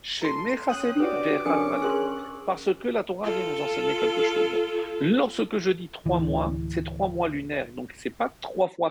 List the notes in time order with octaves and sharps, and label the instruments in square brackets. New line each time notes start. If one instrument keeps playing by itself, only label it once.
[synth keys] A4 C6 [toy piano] A#5
[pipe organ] C#4 [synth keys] G5 D#6 F#6
[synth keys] D4 F#4 G4 [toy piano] B4 C#5 [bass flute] D5 [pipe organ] D6
[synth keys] F3 D4 C#7 [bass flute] C#4 [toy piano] A4 A#4 G#5
[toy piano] G#4 A#4 C6 [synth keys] F#6
[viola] F4 A4
[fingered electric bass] D1 E3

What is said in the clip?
Ve'echad Male parce que la Torah vient nous enseigner quelque chose. Lorsque je dis trois mois, c'est trois mois lunaires, donc ce n'est pas trois fois